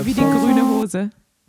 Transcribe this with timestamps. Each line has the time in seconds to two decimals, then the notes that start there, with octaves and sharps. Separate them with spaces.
0.18 C#4
0.47 C4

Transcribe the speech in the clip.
wie die grüne Hose.